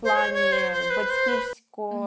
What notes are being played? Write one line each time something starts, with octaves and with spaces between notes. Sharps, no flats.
C5
C#5
C#5
C5
C5
B4
C5
B4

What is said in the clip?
плані батьківського.